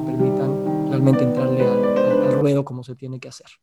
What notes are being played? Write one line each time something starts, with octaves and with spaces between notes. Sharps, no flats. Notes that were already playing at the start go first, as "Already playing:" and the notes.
Already playing: C3 D#3
G3
D#3
B3 D5
C5
G#3 B4
D5
C5
D4 B4
C5